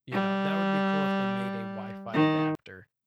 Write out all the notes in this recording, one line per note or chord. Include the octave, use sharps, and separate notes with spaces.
G3
D#3